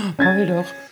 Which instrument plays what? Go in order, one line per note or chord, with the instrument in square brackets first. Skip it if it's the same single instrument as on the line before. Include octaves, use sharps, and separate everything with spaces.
[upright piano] C#4 G#6 A6